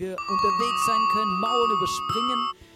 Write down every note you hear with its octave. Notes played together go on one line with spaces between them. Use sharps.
D6
C#6
C#6
D6
D#6
D6
D6
D#6
E6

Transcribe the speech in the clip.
wir unterwegs sein können, Mauern überspringen,